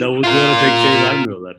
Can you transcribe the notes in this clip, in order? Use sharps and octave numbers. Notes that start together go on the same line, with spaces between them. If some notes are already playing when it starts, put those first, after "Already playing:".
F4 A#4